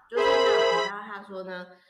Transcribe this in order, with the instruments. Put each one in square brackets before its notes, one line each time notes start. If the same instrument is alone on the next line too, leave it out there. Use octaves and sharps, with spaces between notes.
[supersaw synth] G#4 C5 E5 [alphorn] A#4 [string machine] B5